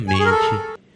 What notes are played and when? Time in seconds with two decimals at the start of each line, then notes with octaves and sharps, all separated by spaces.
0.08 G#5
0.14 C#6
0.19 G#4
0.25 A#4
0.31 A4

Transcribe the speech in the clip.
mente,